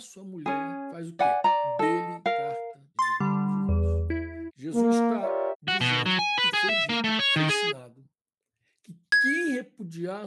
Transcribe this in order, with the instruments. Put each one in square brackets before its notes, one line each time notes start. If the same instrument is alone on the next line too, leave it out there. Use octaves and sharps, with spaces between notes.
[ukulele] C#4 G#4
D5 F#5 G#5
D5 A#5
A4 D#5
A#4 F5
[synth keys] C6 A6
D3 G3
E2
E4
[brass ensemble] A#3
F4 G4 A#4 C#5 D5 E5
[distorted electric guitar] F#4
B2
F#3
G#5
B4
G#4
E5
A#3
A3
C#5
D#3
G#4
[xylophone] G#6